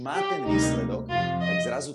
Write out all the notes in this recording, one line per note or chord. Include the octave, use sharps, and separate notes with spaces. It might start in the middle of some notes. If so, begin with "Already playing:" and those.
G4
D2 C3 G3 A#3 D#4
F2 C3 F3 F4
D#5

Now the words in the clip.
má ten výsledok, tak zrazu